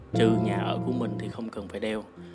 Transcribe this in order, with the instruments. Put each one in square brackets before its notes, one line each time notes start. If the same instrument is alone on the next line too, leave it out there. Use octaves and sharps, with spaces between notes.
[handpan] A#2 F3 F#3 E4 A4 F5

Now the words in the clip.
Trừ nhà ở của mình thì không cần phải đeo.